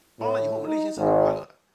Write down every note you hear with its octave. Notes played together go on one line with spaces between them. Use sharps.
A2
D#4
G#1